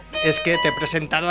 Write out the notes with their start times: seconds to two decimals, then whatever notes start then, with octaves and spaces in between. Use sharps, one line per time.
0.13 D#5
0.52 B5